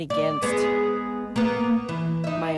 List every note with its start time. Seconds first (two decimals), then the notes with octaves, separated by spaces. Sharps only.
0.10 D5
0.42 G#3 B3 G#4
1.36 A#3 B3
1.89 E3
2.24 D#4 E5